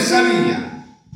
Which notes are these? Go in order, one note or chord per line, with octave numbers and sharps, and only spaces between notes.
F4